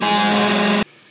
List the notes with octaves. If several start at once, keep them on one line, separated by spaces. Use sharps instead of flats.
G#2 G#3 G#4
G#2
F#3
F#3
F#3